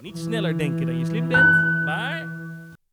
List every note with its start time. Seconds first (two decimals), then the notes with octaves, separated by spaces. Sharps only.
0.12 E3
1.34 F#6